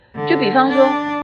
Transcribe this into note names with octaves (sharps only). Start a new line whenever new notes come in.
D3
D4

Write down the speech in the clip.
就比方说，